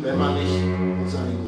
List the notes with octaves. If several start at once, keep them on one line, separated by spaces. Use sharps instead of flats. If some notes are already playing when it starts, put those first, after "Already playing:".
F#2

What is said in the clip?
wenn man nicht sozusagen den